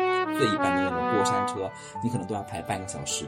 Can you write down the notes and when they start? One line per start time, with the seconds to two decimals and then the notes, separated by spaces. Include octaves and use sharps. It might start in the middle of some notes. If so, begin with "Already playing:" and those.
Already playing: F#4
0.25 D#4
0.57 C#4
0.89 B3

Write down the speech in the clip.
最一般的那种过山车，你可能都要排半个小时。